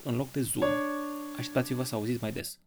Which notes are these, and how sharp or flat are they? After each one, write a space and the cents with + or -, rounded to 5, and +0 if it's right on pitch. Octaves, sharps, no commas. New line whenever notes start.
D4 +0 C#5 +0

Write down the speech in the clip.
în loc de zoom așteptați-vă să auziți mai des.